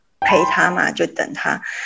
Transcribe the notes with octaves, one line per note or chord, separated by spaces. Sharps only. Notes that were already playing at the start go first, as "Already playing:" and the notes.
G5 A5 B5 C6